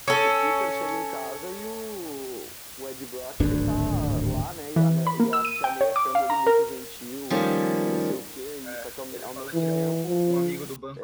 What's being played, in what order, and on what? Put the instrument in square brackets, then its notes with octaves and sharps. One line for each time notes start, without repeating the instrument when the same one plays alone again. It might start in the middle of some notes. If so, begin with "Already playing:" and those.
[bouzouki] C#4 A4
[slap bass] D1 G#1 F#2 D4
[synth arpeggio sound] E3
B5
A#3
E6
D#7
G5
C#5
D6
F5
A#5
A#4
[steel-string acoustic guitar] D#3 F3 G3 A3 A#3 C#4
[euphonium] E3
F3